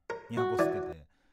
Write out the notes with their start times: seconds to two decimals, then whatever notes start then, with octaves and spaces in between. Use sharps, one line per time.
0.10 A#4
0.37 F#4
0.59 E3 D5